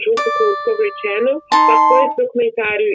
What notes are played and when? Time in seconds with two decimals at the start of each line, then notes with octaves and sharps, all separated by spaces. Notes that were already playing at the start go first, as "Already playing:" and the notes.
0.17 D5
1.52 D#4 A5 C6